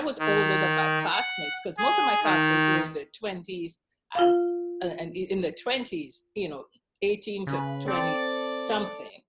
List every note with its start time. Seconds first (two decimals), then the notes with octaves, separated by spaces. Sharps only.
0.19 D#3
1.13 F#5
1.78 G#4
2.23 D#3
4.15 F4 F5
7.47 C#3 B4
7.88 C4 A4 D5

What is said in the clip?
was older than my classmates, because most of my classmates were in their 20s and, uh, and in their 20s, you know, 18 to 20 something.